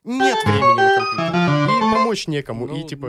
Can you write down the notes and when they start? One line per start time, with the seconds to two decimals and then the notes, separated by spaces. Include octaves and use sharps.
0.20 G4
0.33 A4
0.46 G#2
0.62 C#5
0.78 G4
1.00 D#6
1.18 E3
1.34 F3
1.48 D3
1.68 C5
1.81 A3
1.95 C5